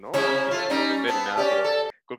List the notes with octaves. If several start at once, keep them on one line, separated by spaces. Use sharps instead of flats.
C3 C#4 E4 C#5
A3 F4
G3 C#4 D#4
B3 C4 A5
C#4 G4 D5
A4